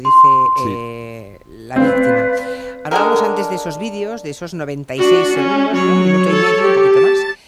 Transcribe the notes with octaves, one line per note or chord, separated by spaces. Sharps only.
C6
C4 B4 D5 F5
D3 G#3 G#4 A#4
D4 F#4
C#4
F#3 C#5
A4 C#5
G4
A5